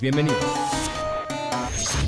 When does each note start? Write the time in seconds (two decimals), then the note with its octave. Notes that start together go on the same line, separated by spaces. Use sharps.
0.13 D3
0.29 B4
0.41 D4
0.55 G#5
0.72 D#4
0.95 D#5
1.30 D4
1.52 B2